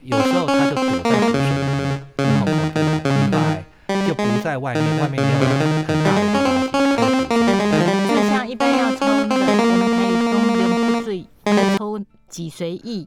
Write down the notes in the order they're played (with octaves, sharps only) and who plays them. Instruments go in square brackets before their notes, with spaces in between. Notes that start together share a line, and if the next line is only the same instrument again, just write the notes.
[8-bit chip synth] C#4
C4
C#4
C4
A#3
G#3
A#3
C#3
C#3
D#3
D#3
C#3
D#3
G3
G#3
D#3
C#3
C3
C#3
D#3
D#3
G3
G#3
C#4
C4
C#4
A#3
C4
A#3
G3
G#3
D#3
F3
G3
A#3
G#3
C#4
C4
C#4
C4
G#3
A#3
G#3
G3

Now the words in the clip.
有时候他就躲在骨髓里面，这好恐怖哦。淋巴癌就不在外面，外面没有很大的淋巴结，它在骨髓里面。就像一般要抽那个我们台语讲龙骨髓，就是抽脊髓液。